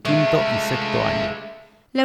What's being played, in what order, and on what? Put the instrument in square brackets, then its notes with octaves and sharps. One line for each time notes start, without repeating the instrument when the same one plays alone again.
[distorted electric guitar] G#3 F4 [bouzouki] A3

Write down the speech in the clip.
quinto y sexto año. La